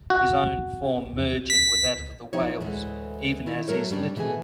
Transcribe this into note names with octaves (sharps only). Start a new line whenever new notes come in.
F#4
B6
F3 D#4 E4 C#5
D2 A2 E3 G#3
D#3 E4
F#3 A3 A#4 C#5
G2 G3 C#4 D4
B2 E3 A3 G#4 G#5